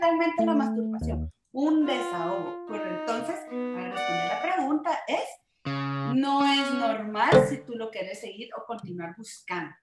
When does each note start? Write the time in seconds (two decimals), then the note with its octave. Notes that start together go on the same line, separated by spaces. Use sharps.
0.02 B5
0.39 A3
1.01 D#2
1.83 F4
2.69 D#4
3.49 B3
3.93 D5 F#5
5.66 C#3
6.40 C#4
7.32 D3 C4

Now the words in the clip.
realmente la masturbación, un desahogo. Por entonces, para responder la pregunta es, no es normal si tú lo quieres seguir o continuar buscando.